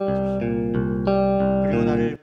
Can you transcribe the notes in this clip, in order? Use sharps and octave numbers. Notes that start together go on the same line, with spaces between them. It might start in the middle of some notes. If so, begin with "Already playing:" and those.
Already playing: G3
C2
A#2
C2
G3
C2
A#2